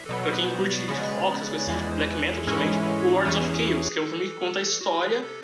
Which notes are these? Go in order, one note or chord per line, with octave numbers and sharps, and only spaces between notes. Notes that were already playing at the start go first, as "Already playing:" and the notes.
B2 F#3 B3
C#3 G#3 B3
E2 E3 G#3
G#2 E3 G#3 C#4 E4
E2 E3 C#4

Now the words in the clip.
pra quem curte rock, essas coisas assim, de black metal principalmente, o Lords of Chaos, que é um filme que conta a história